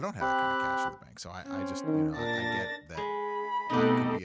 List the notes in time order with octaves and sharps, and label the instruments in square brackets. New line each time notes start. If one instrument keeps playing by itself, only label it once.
[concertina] C4 G4 B5 F#6
[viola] C4 C#4
[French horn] D#3
[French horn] A#2 [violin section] D4 A6 A#6 [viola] A#4
[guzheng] G#3 [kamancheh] B5
[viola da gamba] B2 C4 [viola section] A3 A4 D#5 [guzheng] D#4 G4